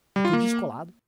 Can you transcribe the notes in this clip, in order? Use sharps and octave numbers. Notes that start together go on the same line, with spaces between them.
G3
F4
A#3